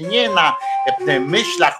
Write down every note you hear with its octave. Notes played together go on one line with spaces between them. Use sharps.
C#5
C6
G5
F#4
F4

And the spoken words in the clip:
nie na myślach